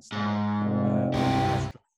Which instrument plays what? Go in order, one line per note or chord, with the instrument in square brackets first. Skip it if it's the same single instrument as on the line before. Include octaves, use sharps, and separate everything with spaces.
[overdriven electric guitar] G#2
[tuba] F1
[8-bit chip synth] C#2 G2 C3 [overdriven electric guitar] E4 G4